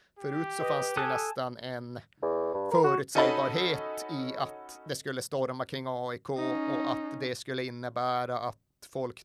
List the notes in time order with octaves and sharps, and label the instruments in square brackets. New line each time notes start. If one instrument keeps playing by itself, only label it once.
[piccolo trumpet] G4
[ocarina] B4 [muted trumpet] D#5
[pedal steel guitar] A4 D#6 F#6 [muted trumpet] G#5 [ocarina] A5
[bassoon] E2
G2
A#4
F#4
[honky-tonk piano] C#4 D#4 F#4 A4 D#5 B5
[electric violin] C#4 D#4